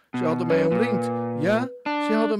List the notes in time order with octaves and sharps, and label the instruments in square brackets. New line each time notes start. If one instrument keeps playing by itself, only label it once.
[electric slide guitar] B2
[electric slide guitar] F#2 C#4 [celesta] B4
[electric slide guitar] A#2
D4